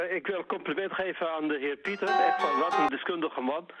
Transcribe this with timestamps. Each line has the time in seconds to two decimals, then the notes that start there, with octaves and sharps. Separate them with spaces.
1.85 F5
2.07 F#4 C5 G5 C6
2.39 A#4 A5 C#6
2.71 F4 G4 G#4 D#5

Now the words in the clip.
ik wil een compliment geven aan de heer Pieter. Echt van, wat een deskundige man.